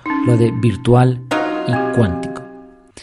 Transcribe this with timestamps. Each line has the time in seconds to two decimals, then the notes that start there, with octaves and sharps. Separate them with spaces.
0.06 C#4 D#4
1.31 F#3 D#4 F4
1.73 C4 G4